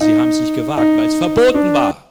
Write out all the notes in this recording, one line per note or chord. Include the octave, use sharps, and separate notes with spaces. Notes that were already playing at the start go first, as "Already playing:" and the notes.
D#4
D#4
D4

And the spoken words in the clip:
sie haben es nicht gewagt, weil es verboten war.